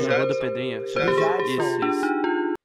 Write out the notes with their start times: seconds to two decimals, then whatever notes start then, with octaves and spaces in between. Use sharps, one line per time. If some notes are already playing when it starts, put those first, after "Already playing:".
Already playing: G4 A#4
0.11 C5
0.96 C5
1.08 G4
1.18 G#4
1.40 G4
1.60 F4
1.82 D4
2.03 D#4
2.24 F4